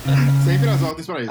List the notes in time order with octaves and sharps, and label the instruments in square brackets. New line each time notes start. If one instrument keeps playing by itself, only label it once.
[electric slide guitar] C#3